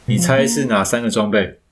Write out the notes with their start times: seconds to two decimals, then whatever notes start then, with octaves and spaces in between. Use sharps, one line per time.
0.08 B2
0.18 F3
0.28 B2
0.38 A#3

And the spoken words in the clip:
你猜是哪三个装备？